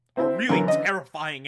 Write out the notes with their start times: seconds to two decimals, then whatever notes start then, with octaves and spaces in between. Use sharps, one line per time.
0.17 C4 E4 C5
0.49 F#2 D3 E3 A#4
0.68 D#5